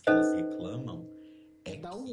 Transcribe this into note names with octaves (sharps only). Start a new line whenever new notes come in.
C#4 D#4 A4 B4 C5 D#5